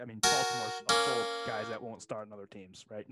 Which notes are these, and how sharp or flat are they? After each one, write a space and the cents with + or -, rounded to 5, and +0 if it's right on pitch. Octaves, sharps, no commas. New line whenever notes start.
F#4 +0 A#4 +0 G#5 +30
A#3 +0 C#4 +0